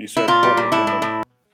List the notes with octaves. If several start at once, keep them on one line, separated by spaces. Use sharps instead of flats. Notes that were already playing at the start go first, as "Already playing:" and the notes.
E4
A#2 F4
G3
A#2
A2 E4
A2
A2